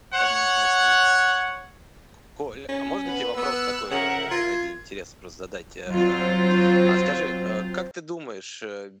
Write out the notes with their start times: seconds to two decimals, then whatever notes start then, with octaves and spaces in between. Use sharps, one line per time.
0.14 C#5 F#5
2.69 C#4
3.06 B3 B4
3.37 B3 E6 F#6
3.91 C#3 A#4 E5 F#5
4.31 F4 G#6
5.91 F#3 C4 F4 C5